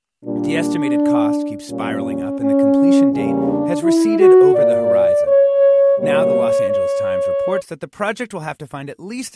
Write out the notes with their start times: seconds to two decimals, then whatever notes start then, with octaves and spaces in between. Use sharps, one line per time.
0.25 A#2 G3 A#3 D4
1.68 A#2 G3 A#3 C#4
2.40 C#4
3.11 E2 C#3 G3 A#3 C#4
3.48 D4
3.83 E4
4.20 F#4
4.55 A#2 A#3 D5
5.27 C#5
5.98 B2 G3 A#3 C#5
6.70 C#5